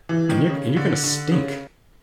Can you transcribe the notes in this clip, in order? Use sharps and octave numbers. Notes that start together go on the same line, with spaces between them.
E3
D#3
C#3
D3
D3
C#3